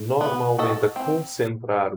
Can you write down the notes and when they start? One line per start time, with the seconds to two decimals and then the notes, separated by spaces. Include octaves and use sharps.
0.21 B3
0.58 F#4 A4 D#5
0.96 C4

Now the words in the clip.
normalmente a concentrar